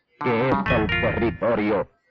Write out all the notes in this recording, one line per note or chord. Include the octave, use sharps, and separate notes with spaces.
D3
C#3 F#3 G3 D4
G1 E2 A2 A3 D#5 G#5
F4 A#4